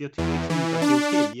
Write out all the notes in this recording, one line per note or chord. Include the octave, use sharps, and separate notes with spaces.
E2
E3
D4